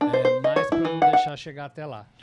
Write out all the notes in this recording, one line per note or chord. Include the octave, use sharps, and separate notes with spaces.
D4
C5
C5
D#5
C#5
E4
E3
F#5
F#5